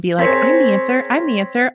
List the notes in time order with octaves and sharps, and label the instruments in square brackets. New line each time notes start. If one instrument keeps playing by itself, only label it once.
[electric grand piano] C4 C#5 [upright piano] G#4 A#4 [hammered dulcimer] C5 [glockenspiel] G#6 A#6 B6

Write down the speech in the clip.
be like, I'm the answer. I'm the answer.